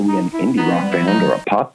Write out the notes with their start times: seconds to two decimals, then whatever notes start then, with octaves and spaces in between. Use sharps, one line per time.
0.09 D#4
0.33 E4
0.58 B3 D#4
0.70 C4
0.75 B3
0.82 G3
0.92 F#3 E4
1.07 F#3 D#4